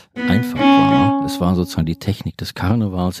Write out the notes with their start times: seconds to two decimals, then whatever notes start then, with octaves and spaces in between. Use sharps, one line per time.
0.17 B3
0.58 C#4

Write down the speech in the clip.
einfach war. Es war sozusagen die Technik des Karnevals.